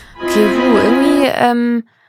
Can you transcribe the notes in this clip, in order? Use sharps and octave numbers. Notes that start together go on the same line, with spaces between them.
C4 E4 F4 D#5 G#5 B5